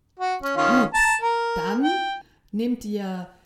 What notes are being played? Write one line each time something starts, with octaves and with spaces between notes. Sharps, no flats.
F#4
C#4
D#3 C#4 F4
A5 A#5
A#4
G5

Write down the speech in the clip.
Gut, dann nehmt ihr